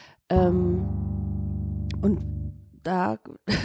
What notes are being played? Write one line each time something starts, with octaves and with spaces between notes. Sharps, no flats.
D2 G2 A#2 G3